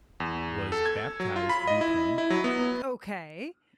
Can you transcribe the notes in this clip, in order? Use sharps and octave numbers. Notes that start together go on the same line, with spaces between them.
E2
A4
G#6
F#3
F4
B5
D#5
E4
E4
F#3
B3